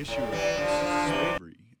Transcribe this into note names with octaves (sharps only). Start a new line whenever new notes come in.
A2
E3 G3
D3 F3
D3 F3
C3 E3